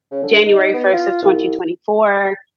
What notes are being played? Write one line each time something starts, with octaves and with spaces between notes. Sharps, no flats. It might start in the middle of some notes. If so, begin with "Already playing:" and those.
C#3
D3
D#4
B3
F4
C2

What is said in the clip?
January 1st of 2024